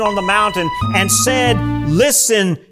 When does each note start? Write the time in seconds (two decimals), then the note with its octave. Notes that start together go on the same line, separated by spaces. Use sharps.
0.06 B5
0.81 G#2 A3 A#3 D#6
1.27 D4
1.46 A#1 A#2